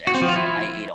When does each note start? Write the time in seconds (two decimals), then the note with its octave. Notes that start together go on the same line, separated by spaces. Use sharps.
0.07 F#4
0.14 C4
0.21 F3
0.29 F4
0.36 E4